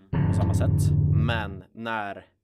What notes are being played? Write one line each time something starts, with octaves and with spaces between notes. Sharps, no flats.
D1 F2 G#2 D3